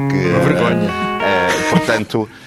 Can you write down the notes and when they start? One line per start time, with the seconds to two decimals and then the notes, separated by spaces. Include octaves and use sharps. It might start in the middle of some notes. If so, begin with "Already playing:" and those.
Already playing: C#3
0.24 F3
0.56 G#3
0.89 F#4
1.20 A#4
1.53 D#4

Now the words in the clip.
Que, uma vergonha. Uh, uh, portanto...